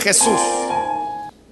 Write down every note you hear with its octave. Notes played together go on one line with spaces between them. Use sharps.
C4 F4 A#4 D5 G#5
G#5